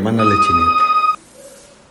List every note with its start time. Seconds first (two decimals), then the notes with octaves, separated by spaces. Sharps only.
0.19 D#6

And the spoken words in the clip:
mana leche y miel.